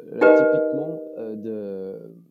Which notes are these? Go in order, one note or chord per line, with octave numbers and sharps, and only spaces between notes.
D#4 G4 A#4 B4 D#5